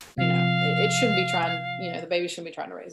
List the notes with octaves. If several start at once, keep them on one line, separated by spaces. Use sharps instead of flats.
C3 F3 F5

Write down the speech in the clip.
you know, it, shouldn't be trying, you know, the baby shouldn't be trying to raise